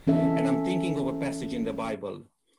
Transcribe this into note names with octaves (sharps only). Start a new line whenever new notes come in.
E3 C#4 A4 E5